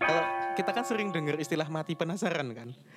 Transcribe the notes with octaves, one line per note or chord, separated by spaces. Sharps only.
F4 C#5 D#5 G5 B5